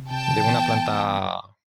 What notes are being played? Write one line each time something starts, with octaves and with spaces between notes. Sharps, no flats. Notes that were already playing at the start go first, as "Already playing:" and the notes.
Already playing: C#2 C3
C3 G5 A5
E3
B3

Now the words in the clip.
de una planta